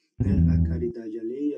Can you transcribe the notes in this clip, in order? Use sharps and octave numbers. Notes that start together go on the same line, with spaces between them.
B2
G2
F#2
E2